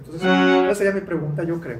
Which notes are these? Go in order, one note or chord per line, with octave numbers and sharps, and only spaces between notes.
F#3 C#4 F#5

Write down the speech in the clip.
Entonces, pues sería mi pregunta, yo creo.